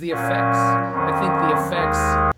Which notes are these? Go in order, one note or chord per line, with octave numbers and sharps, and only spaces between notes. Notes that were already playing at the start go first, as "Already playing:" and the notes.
A#2 F#3 C#4
F2 D#3 F#3 C#4
D#2 D#3 G#3 D#4 G#4